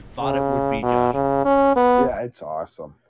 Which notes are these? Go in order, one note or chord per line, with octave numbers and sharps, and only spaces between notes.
C#3
B2
C#3
C#4
B3